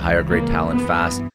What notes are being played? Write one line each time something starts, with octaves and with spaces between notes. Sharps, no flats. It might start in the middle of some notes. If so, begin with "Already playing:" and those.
Already playing: C#2 C#3 E3
A#3
G2 E3 B3